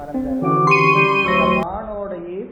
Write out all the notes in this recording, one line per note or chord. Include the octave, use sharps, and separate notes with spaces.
C4
D3 E3 C#4 F#4 D6
G4 C6 C#6 D#7
G3 G4
D2 F#3 C#6 E6 A#6